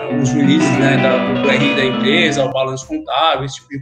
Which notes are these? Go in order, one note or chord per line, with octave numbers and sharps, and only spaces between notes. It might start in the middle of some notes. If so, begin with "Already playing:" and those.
Already playing: A4 C#5
B2
B2
F#3
B2 E4 G4
D4 F#4
B2 E4
D4 F#4
G3 E4 G4
B2 B4 D5
B2
C#5
A3 B4
A4 C#5
B2 B4 D5
B2
A3
C#3
C#3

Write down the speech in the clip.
os releases né, da, do, do, RI da empresa, o balanço contábil, esse tipo de